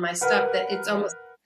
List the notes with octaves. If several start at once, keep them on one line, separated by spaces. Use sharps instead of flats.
A#4 B4 F#5